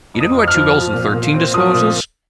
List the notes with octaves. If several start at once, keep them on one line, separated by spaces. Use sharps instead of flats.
F2
D#6
F2
F6
F3
F3
A#2
A#2
C4
F3 D#6
A#2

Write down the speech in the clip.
You know who had two goals and 13 disposals?